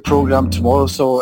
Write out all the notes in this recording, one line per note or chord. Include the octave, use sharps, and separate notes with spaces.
F2 G3 A#3 D4